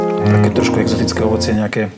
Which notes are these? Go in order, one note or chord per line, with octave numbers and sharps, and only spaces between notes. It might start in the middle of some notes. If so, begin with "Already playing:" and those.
Already playing: F3 G#3 F4 G#4 C5
G#2
F2 A#2 F3 C4 D#4 A#4
F2
A#2 A#3 F4 C5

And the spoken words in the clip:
Také trošku exotické ovocie nejaké,